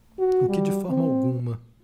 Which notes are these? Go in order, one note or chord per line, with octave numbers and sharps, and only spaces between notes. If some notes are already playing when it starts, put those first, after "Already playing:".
F#4
G3
C4